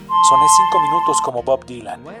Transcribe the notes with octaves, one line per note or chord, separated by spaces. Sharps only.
A5 C6